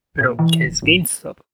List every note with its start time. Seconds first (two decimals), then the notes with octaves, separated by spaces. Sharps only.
0.21 A#2
0.39 E3
0.64 D1
0.82 G#1